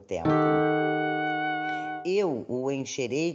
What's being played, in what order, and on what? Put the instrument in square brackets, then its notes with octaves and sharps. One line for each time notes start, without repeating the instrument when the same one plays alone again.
[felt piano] D#3 [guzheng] G4 A4 [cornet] F#5